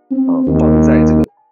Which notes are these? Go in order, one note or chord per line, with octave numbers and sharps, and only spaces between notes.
C4
D#2